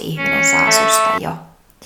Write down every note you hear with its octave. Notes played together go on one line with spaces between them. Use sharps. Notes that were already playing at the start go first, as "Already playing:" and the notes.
C#4
A3